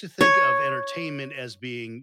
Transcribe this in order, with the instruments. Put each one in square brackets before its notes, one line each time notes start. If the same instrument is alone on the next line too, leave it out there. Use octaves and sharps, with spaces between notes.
[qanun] C#5